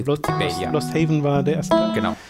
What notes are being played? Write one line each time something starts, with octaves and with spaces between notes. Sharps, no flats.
G#4
D#3 F#4
B3
D#3
F#3
A3 E4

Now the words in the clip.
Lost, Bay, Lost, ja. Lost, Haven war der erste Teil. Genau.